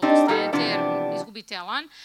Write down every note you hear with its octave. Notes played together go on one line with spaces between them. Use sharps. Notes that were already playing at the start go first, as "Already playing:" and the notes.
C4 D4 D#4 G4
A#2 G3 A#3 D#4 G4 A4
C3 E3 F3 B3 D4